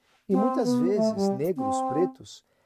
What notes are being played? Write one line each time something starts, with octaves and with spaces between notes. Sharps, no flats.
C4
B3
A3
G3
C4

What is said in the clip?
e muitas vezes negros, pretos,